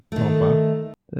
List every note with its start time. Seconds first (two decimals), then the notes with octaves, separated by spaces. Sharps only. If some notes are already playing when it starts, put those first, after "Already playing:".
0.12 D#3 A3